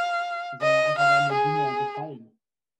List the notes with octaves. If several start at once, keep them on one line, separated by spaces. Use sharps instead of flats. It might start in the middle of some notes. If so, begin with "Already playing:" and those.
Already playing: F5
D#5
F5
G#4